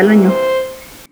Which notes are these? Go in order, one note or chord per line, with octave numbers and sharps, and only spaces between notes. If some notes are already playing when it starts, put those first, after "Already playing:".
Already playing: C3 E3 G3 A#3
C5